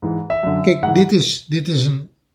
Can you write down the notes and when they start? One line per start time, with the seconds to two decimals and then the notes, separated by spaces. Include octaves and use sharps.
0.02 G#2 E3
0.30 E5
0.43 F#2 D3
0.83 G#2 E3 F#5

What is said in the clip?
kijk, dit is, dit is een